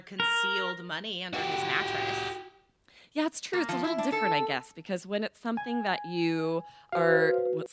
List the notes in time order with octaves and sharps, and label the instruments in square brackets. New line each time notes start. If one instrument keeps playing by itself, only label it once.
[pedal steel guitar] A#4
[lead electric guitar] F#4 G4
[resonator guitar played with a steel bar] A#3
F3
E4
D4
A4
[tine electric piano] G#5
[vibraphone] F#4 B4 [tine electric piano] C5 F5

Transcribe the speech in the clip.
concealed money under his mattress. Yeah, it's true. It's a little different, I guess, because when it's something that you are what's